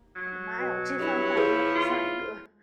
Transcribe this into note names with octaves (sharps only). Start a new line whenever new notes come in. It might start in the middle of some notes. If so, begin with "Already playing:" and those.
F#3
B2
G2 E4 C#5
E2 F3 G#4 B4
F4